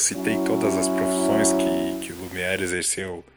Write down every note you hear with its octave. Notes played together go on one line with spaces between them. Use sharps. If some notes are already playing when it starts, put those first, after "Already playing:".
F#3 C#4 E4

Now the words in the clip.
citei todas as profissões que, que o Lumière exerceu